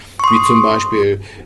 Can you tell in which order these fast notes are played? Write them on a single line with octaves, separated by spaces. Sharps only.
C#6 C6 D#6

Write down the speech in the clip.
Wie zum Beispiel,